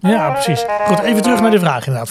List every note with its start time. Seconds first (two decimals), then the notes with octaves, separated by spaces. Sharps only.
0.04 C#4
0.12 D#4
0.29 C4
0.34 C#4
0.45 A#3
0.57 A#3
0.68 G#3
0.79 G#3
1.02 D#3
1.24 F3